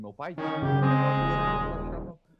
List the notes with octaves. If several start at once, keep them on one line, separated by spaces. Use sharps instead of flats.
D#3 C#4
F#2 C#3 G4
G#3 C4
D#1